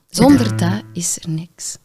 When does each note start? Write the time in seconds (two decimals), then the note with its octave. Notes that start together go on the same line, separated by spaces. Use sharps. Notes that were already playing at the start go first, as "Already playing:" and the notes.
0.21 D3
0.29 G2
0.36 A2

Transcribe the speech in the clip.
Zonder dat is er niks.